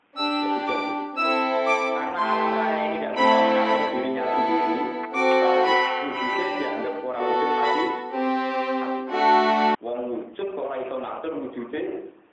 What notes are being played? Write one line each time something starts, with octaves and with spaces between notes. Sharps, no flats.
D4 G4 E6
D6
C4 E4 A4 E6
D6
A3 E4 G4 C6
A3 C4 E4 A4 B5
B5
B3 E4 A4
C4 F#4 A4 D6
B5
D4 G4 B5
B3 F#4 A4
B5
C4 G4
A3 D4 F#4 A4